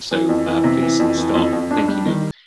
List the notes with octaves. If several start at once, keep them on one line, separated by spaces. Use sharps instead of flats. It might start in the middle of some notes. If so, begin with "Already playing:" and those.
E3
F2
E3
C3
E3
F2
E3
F2
F2
D4
G3
D#3